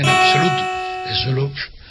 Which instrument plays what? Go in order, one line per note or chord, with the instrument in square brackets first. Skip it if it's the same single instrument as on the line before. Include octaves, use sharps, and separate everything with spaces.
[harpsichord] E4 F#4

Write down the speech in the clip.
en absoluto. Es solo